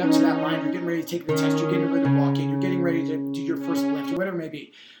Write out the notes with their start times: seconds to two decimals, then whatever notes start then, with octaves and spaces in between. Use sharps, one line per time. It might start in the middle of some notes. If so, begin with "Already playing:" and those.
Already playing: E3 C#4 D#4
1.29 D#3 C#4
2.05 C#3
3.59 C#4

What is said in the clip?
up to that line, you're getting ready to take the test, you're getting ready to walk in, you're getting ready to do your first lift, or whatever it may be